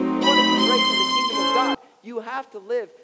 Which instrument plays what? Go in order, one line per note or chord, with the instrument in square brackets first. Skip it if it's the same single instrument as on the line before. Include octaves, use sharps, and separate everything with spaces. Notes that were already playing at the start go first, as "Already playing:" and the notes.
Already playing: [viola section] F#3 A3 C4 D#4
[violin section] B5
C6
[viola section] C#4 E4 A4 C5 [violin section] C6